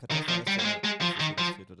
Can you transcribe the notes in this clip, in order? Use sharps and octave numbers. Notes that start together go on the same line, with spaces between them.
D#3
F3
G3
A#3
G#3
G#3
F3
D#3
F3